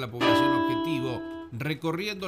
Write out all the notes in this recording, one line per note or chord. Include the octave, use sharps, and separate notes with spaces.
D4 E4 G4 D5 D#5